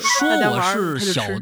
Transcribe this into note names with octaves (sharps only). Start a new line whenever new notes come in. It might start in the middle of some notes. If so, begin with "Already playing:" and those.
C#6
B5
C#5
F#5